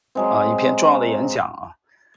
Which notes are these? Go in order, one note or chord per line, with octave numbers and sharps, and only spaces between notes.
F#3 G#3 C4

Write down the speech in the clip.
啊一篇重要的演讲啊，